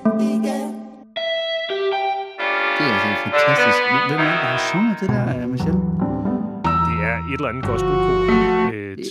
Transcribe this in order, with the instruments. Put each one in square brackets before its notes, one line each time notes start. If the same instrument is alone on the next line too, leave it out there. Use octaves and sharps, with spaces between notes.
[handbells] A3
[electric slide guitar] E5
G4
G5
[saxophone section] G3 A3 A#3 C#4 D4 F4
D3
B3
D#3 F#3 C4 D#4 E4
[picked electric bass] B2
D2 G2 E3 F#3
A2 G3 C4 D4
G3 A3 B3
[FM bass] E2 [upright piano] A#5 E6
[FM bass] G1 [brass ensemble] F3 F#4
[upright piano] A3